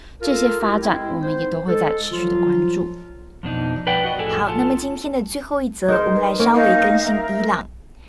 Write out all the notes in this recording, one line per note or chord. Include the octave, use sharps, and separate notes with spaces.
F4 A4 A#4
E4 G4
G#3 C4 E4
G#2 C5
G#3 A4
F3 F#3 F4
F2 B2 D4 D#4
B4 D5 F#5 G5
F#4 D#5
F2 A2 G#4 A4 G#5
F4 A4 A5
D#4 G#4 A#4 C5
B4
A#3 C#4 A#4
D#4 F5
A#4 E5